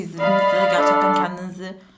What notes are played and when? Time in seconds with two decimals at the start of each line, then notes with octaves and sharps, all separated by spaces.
0.20 D5 D#5 F5 B5
0.78 D4 A4